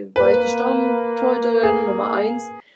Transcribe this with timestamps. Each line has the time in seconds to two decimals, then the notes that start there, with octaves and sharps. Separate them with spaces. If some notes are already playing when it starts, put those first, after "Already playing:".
0.15 A#3 B4
1.63 G#4